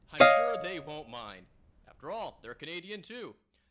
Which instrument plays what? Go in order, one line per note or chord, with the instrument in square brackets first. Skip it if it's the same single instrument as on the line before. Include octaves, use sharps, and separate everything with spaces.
[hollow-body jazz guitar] C#5 D#5 F5